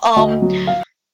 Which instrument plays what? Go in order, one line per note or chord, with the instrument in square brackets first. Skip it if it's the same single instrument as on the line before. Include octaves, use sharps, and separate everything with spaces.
[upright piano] D2 D#5
F#3
F5